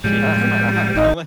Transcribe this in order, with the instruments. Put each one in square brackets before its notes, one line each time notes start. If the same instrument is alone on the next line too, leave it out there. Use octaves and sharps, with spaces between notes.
[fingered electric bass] A2 F3 G#3 [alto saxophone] G3
[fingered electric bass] G#1 [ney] D#4